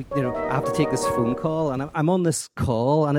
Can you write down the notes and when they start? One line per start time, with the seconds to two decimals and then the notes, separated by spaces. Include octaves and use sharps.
0.11 C#5
0.23 A#2 G3 B3 D#4 A#4 D#5
0.35 E5
0.43 D#5
0.63 C#5
0.83 D#5
1.03 C#5